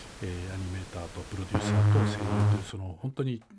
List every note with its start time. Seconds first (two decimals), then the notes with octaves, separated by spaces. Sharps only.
1.54 G#2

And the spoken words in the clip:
えーアニメーターとプロデューサーと声優というその本当に